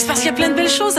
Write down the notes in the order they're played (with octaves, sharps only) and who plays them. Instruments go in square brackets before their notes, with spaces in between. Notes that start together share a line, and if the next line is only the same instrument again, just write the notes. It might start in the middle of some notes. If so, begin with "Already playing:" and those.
Already playing: [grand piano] A#3
B3
C#4
C#4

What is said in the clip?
c'est parce qu'il y a plein de belles choses.